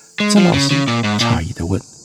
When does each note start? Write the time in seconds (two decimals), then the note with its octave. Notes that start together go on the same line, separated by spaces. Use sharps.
0.20 G#3
0.37 F3
0.54 C#3
0.71 C#3
0.88 A#2
1.04 G#2
1.20 A#2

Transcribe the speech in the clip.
曾老师诧异地问